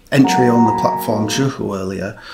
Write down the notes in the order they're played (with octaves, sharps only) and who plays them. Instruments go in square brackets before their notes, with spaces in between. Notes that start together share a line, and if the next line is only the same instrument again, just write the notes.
[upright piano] G#2 F#3 A#3 [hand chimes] F#5 A#5
[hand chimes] A#5
G#5 B5
[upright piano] G#2 F#3 A#3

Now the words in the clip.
entry on the platform Zhihu earlier,